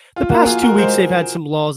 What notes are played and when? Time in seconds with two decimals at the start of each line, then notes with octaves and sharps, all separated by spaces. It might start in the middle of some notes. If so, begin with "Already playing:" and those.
0.16 F4
0.30 A#3 F#4
0.46 F4 G#4
0.62 F#4 A#4
0.78 G#3 G#4 C5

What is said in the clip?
the past two weeks they've had some lulls.